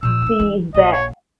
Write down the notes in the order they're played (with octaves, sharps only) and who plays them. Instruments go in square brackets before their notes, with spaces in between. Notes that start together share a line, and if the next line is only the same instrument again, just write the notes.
[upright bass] A#2 F3 [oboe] E6
[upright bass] D4 F4
E3 D#4
[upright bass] A#1 [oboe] D#5
[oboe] C#5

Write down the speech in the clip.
see that